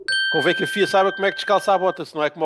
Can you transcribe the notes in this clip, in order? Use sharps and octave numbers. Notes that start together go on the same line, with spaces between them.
G6 G7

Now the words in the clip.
Convém que a FIA saiba como é que descalça a bota, se não é como